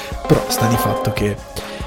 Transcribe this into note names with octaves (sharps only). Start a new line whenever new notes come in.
C4
B3
C4
B3
C4